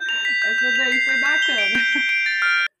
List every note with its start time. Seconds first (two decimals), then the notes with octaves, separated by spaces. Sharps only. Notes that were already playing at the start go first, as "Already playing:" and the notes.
Already playing: G6
0.09 F7
0.25 B6
0.42 G6
0.58 G6
0.75 F7
0.92 C7
1.09 G6
1.26 G6
1.42 G7
1.58 D7
1.75 G6
1.93 G7
2.09 D7
2.26 A6
2.42 F6